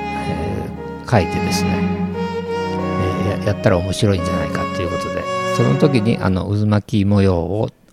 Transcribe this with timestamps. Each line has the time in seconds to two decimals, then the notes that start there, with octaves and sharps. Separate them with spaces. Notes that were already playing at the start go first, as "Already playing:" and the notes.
Already playing: D#2 C#3 F3 G#3 G#4
0.77 A#4
1.12 F#2 F3 G#3 G#4
2.14 A#4
2.48 F#2 D#3 F#3 A#4
2.82 C#5
3.51 D#5
3.84 F#2 C#3 G#3
4.18 C#5
4.52 C#5
4.87 C#5
5.21 A#2 F#3 C#5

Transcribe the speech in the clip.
えー、描いてですね、えー、やったら面白いんじゃないかということでその時にあの渦巻き模様を